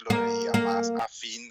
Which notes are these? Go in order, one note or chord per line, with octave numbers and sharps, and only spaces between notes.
A#3
A#3